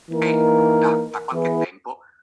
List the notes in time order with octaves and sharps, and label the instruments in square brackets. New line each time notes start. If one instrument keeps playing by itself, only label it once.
[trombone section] E3 A#3 D#4 A#4
E3 B3 E4 G#4 B4